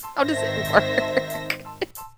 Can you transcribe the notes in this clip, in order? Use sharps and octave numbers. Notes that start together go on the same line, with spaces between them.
G#1 D#3 C5 E5 A#6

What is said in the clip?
How does it work?